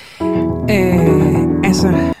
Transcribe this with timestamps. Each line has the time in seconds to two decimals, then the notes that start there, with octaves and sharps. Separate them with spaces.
0.20 F#3 E4 G#4
0.35 E2
0.50 E2
0.63 B2
0.77 F#3
0.92 E2
0.98 G#4
1.06 F#3 D4 F#4
1.21 E2
1.35 E2
1.50 D3
1.64 F#3
1.79 E2
1.92 E3 C#4 E4